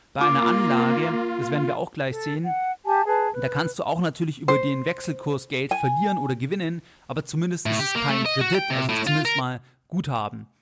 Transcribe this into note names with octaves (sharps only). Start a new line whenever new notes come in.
A#3 F4 D6
A4
F#5
G4 G#5 A5
G#4 B4 A5
B4
C5
G#5
A2
G4
A#3
A3
D#5
F#4
G5
C3
A2
F4
A#4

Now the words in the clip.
Bei einer Anlage, das werden wir auch gleich sehen, da kannst du auch natürlich über den Wechselkurs Geld verlieren oder gewinnen, aber zumindest ist es kein Kredit, also ist zumindest mal Guthaben.